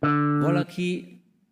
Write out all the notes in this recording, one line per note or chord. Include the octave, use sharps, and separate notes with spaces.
D3